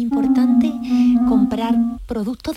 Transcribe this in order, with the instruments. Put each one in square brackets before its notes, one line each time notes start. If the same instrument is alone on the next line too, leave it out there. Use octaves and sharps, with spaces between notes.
[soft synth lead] C#4
C4
B3
A#3
B3
A#3
B3
C4
A#3